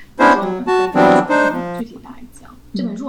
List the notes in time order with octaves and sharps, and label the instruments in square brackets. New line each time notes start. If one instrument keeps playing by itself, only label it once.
[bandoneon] B3 C#4 D4 E4 C5
F#3
F#4 A5
E3 F#3 G3 B3 C4 D4
D4 D#4 C5
F3